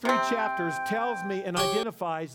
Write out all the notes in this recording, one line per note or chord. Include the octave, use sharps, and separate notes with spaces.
C3 C4 G5
G4 C#5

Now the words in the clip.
three chapters tells me and identifies